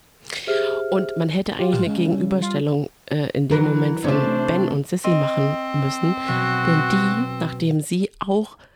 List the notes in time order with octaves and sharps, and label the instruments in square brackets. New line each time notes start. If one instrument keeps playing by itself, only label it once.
[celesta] G4 G#4 C5 E5 F6
[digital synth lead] F4 [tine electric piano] G4
[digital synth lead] C#3 [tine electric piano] G#3
[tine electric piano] G3
[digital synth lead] F4
[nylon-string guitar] E3 [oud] F#3 D4 A#4
[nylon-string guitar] C3 [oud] A3 C#4 [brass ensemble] D4 C5
[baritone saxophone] C4 [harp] D#5
[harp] B2 F#3 [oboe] F#4